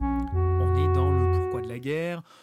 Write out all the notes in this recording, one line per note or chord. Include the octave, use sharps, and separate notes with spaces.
A#1 C#4
F2 F#4